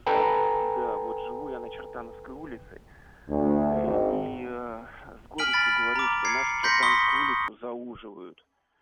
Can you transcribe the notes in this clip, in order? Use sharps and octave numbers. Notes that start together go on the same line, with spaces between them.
A4 B4 G5 G#5 A#5
D2
G#1
G#5 F6 B6 D7 F#7
B5 A6
A#5 D6
G#6 C7 C#7
B5 C6 G6 A#6 B6 C#7
C6 C#6 D#6 B6 G7